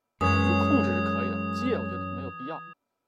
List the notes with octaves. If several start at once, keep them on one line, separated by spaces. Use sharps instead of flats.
F#2 E3 G#3 C#4 G#4 D#6 G#6